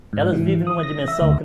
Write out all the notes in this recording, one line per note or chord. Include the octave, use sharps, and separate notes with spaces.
G#2
E3
D#6
A#6
E5
D2